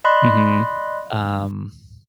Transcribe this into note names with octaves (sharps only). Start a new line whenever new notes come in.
D5 D#5 B5 C6 F#6